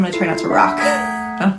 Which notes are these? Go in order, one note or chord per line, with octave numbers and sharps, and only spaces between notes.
E4 F4 A4 C7
D4 E5 F#5 B5 E6
A3 F#5 A#5 D#6 G#6 B6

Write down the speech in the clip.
gonna try not to rock. That'll